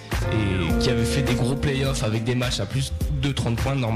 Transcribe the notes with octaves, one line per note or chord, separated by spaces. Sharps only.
C3 F3
A#3
C4